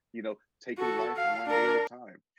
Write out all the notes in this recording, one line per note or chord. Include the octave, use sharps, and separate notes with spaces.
F#4 A4
F5
D4 A#4